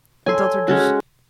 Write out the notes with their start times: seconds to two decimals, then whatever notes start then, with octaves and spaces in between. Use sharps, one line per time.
0.26 A4 C#5 G#5 C6
0.68 G#3 C#4 F#4